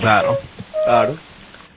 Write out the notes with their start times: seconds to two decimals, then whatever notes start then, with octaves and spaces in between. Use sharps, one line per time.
0.21 C#5
0.74 D#5